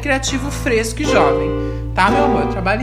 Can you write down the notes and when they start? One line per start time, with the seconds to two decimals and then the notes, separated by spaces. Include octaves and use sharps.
0.27 E2
1.04 D4 G4 A#4 C5
2.08 A#3 B3 F#4 G4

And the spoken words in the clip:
criativo fresco e jovem. Tá, meu amor? Trabalha